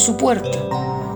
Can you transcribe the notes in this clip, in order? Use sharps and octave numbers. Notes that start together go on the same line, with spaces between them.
C3 B4 C5
C3 F#5 G5 A#5 C6